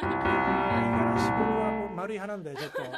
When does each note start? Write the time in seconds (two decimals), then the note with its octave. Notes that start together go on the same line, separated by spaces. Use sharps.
0.02 C2
0.25 C2
0.47 G3
0.70 A#2
0.93 C2
1.16 C2
1.37 A3